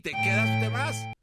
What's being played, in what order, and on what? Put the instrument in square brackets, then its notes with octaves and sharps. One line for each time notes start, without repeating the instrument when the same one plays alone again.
[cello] A2 G5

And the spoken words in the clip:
te quedas, te vas.